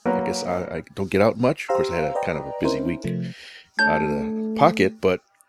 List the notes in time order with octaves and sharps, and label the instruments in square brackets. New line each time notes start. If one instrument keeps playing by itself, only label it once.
[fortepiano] F#3 A#3 A#4 B4
[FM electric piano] G4 C5 F5 A#5 C6 E6
B4 D5 D#5 G5 A#5
C4 C#4 D#4 E4 A#4 C5
C3 F3 A3
[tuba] A3 [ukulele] D4 C#5 A5 [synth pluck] G6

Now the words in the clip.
I guess I, I don't get out much. Of course, I had a kind of a busy week out of the pocket, but